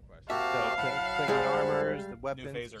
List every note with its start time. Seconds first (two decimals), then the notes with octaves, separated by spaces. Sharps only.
0.30 A#3 C4 F#4 G4 E5 F5 A5
0.78 F#3 E4 F#5 A5 B5
1.28 F2 F3 G3 G#3 C4 G#4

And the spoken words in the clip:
good question. So Well, Kling, Klingon armors, the weapons, phaser.